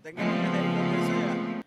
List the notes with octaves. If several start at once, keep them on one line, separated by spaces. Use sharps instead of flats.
C#3 F3 G#3 A3 B3 C4